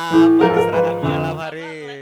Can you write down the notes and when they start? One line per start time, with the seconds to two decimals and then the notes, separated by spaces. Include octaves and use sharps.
0.10 A2 E3
0.41 G#2 F3 A#4
0.49 A4
0.57 A#4
0.72 G#2 F3 B4
1.02 F2 D3 F3